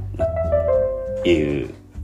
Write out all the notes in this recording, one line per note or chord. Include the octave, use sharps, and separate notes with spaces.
E2 E5
E5
E2
D5
C5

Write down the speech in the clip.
な、いう